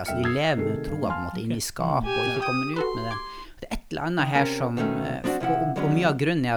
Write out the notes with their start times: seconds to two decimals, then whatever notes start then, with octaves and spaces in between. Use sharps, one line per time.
0.06 F1 F#2 E5 G5 F6 C#7
0.24 D#6 E6 G#6 C7
0.57 C3 D#3 A3 G#4 A4 C7
0.88 G2
1.08 F5 G#5 A5 C6 F6
2.04 G4 G#5
2.42 G5 D#6 G6 G#6
2.76 F#4 A4 B4 C6
3.11 D6 G#6
4.19 D#3
4.35 C3 C#4 A#4
4.77 B2 D#3 A3 C#4
5.24 F3 C4 D4 F#4
5.40 C3 F3 E4 F#5
5.76 D3 F#3 G#3 B3 C#4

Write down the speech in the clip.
Altså, de lever med troa på en måte ok. inne i skapet og Mm, ikke kommer ut med det. Det er et eller annet her som eh, og, og, og mye av grunnen er